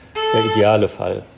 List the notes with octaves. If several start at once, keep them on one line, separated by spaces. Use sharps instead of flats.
A4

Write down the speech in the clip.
der ideale Fall.